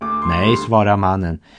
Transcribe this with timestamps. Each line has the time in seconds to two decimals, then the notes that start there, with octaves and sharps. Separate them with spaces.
0.01 D2 D6
0.22 C6
0.42 D3 G3 C6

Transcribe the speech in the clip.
Nej, svarar mannen,